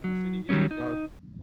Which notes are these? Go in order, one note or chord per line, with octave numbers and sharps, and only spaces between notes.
F#3
D#3 F#3 G3 B3 C#4
D#4